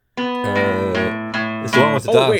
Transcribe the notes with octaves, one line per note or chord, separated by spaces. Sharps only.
B3
A2
A2
A2
A2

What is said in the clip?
uh, it's the one with the Oh, wait.